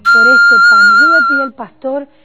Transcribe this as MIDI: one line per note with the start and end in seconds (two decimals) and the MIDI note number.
0.06 1.44 89